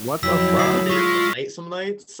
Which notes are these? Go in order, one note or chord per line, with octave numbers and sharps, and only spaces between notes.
F2 F#3 E4 E6 B6
D2 D#3 D#6 C7
G#3 F4 C#6 B6